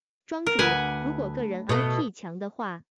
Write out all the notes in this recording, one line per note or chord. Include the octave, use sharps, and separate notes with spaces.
A#4
D2 B4 F#5 G#5
B2 A3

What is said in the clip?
庄主，如果个人 IP 强的话，